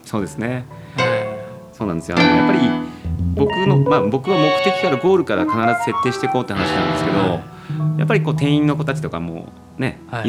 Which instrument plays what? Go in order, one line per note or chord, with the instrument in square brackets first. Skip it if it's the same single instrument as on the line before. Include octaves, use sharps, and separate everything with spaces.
[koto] C5 F#5
[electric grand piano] E3 B3 [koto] D4 G5
[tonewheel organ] E2
F2
G#3
A#5
C#3
B4
[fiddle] F#4 C#5
[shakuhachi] D#4
C6
F5
A#5
C#6
G4
G5
[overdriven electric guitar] D#2 E3
[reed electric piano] D#3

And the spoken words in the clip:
そうですね。え。そうなんですよ。あのやっぱり僕の、まあ、僕は目的からゴールから必ず設定していこうって話なんですけど、はやっぱりこう店員の子たちとかもね、はい。